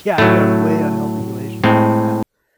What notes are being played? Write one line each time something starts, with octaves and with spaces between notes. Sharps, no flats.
A2 F#3 A3
A2 G#3 C4